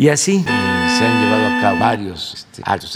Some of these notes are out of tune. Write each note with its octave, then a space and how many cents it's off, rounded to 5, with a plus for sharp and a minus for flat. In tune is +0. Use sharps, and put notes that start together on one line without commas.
B3 +0 A5 +0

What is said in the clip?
Y así eh, se han llevado a cabo varios este, actos.